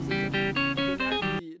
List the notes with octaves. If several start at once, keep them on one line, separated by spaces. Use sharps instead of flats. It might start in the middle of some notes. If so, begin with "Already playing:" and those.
Already playing: E2 C#3 E3
G3 G4
G3 G4
C#4 C#5
C#4 C#5
C4 C5
G#4
D#3 F#3 G3 G4